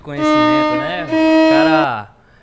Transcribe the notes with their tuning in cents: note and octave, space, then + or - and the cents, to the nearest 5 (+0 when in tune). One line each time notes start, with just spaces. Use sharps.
D#4 -35
D#4 +40